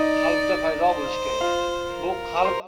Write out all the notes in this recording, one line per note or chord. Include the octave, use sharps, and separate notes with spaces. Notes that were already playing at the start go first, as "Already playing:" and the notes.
Already playing: D#4 D5 D#5
C5
F4 F5
A#4
C5 C6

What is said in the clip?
qalbda paydo bo'lishi kerak. Bu qalb